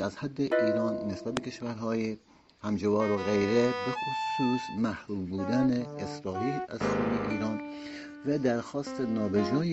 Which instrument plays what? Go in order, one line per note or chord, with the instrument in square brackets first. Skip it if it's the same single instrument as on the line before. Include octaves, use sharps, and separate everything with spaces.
[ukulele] E4 F4 B4 D#5
[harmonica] D#4
B3
A5
[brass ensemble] C#4
D3
F#4
[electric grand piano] G#1 G#3 A#3 C4 G4 B4
D4 D7
C4
G#3 F4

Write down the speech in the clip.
از حد ایران نسبت به کشورهای همجوار و غیره به خصوص محروم بودن اسرائیل از سوی ایران و درخواست نابجای